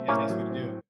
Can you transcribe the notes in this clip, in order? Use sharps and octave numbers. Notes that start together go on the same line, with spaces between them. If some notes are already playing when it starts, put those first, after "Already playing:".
Already playing: F#3 A3 C4
A2 A#3 C#4
F#3
C4